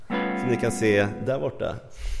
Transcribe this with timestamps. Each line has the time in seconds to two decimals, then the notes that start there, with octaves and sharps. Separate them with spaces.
0.10 G3 A3 B3 C#4 F4 B4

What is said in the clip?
Som ni kan se där borta.